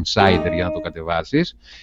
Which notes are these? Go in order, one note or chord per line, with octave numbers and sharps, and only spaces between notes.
G4
A3
D#4